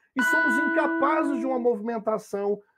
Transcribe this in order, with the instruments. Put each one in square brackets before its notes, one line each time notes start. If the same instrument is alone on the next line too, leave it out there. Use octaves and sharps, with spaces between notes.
[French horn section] E4 [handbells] B5 F#6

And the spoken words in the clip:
e somos incapazes de uma movimentação